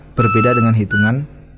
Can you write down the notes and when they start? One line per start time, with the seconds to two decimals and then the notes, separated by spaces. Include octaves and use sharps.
0.18 E6
0.91 F#6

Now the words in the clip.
berbeda dengan hitungan